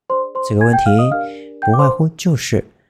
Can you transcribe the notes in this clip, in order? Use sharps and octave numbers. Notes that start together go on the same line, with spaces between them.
D4 G#4 C5 D5 C6
C5 C6
G#5 G#6
G5 G6
F5 F6
D#5 D#6
D4 G4 A#4 D5 F5 F6
G5 G6
D6
C5 C6